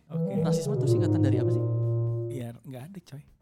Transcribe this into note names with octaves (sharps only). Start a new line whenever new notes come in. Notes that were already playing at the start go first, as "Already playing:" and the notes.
E3
G3
D#3
E3
C#3
B2
A#2
G#2
B2
A#2